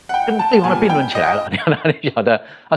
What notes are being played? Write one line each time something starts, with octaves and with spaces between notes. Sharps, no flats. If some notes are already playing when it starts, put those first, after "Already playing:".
F#5
G5
A5
A#2 G3 B3 G#5
G5
D#5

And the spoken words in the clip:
跟对方的辩论起来了， 你哪里晓得啊？